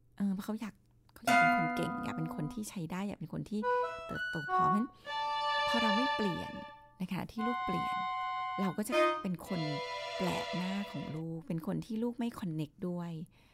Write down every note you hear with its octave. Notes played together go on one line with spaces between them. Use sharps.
B3 F5
B4
E5
F#6
F#4
D5 A5
F#5 C6
D#4 F4 D#5
B4 D5 E5 F5